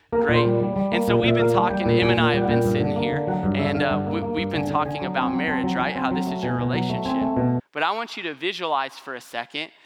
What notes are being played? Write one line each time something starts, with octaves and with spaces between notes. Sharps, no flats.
A#3 A#4
A#2
C5
G3
G3
G3
A#3
A#2
A#2 E5
A#3 F5
G3
G3 G5
A#2
A#2 G#5
A#2
G3 G5
F#5
A#2 G5
G2
D3
A#3
D3
F#3 F#5
G2
D3 E5
D3 F5
G2 F#5
A#3
A#3
G2
D3 G#5
D3
D3 G#5
F#3
C4 G#5
F#3
C4 A5
F#3
F#3 G#5
C4
F#3
A3
B2 G#5
B2
F#3
A3
C4 G#5
A3
B2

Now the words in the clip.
great. And so we've been talking, Em and I have been sitting here, and uh, we, have been talking about marriage, right? How this is your relationship. But I want you to visualize for a second